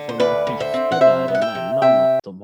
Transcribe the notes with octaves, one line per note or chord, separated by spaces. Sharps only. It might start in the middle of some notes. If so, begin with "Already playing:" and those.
Already playing: D3
C5
D2 B4 D5
D3
C5 E5
C4
F#5
C3 C5 E5
B3
F#5
E5 G5
C3
C3 E5 G5